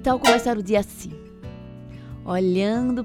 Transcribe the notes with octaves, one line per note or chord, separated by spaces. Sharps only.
A#4 E5 F5 G5 A#5 B5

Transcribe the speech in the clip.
tal começar o dia assim? Olhando